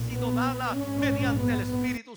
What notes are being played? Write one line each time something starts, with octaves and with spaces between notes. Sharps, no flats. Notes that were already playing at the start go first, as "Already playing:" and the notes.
Already playing: B1 A#2
B3
A#1 G#2 C#4
B3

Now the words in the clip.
sido dadas mediante el Espíritu